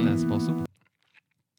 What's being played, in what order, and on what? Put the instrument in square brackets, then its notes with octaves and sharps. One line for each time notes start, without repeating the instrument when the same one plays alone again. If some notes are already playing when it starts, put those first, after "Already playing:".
Already playing: [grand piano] E3 B3 [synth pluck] A#3